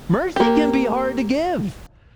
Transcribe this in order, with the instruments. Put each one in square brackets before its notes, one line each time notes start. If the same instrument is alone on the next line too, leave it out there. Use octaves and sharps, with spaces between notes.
[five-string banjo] A#3 G4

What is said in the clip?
Mercy can be hard to give.